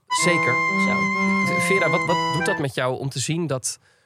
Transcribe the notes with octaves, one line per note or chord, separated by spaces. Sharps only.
B5
E3 C6
G3
G3
F3
E3
E3 B5
G5
A5